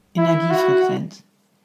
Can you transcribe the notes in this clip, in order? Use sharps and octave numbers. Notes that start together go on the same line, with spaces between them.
E4
F#4